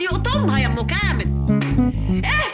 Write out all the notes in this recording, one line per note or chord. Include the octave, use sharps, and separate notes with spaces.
G#1
G#2
C#2
C#2
C#2
C#2
C#3 G#3
G#1
B3
G#1
F#3
G#1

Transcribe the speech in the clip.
يقطمها يا أم كامل؟ إيه